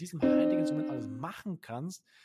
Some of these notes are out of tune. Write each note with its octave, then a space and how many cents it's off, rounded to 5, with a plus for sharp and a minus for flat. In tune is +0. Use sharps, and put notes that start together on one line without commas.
C4 +0 D#4 -40 A4 +0